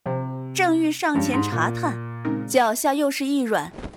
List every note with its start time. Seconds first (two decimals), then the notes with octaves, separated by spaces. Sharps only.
0.06 C3 F3 C4 G4 C5
1.15 G2 F3 G#3 C#4 G4
1.33 G#2
1.52 A#2
2.25 C#3 G#3 C4 D#4 A#4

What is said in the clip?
正欲上前查探，脚下又是一软，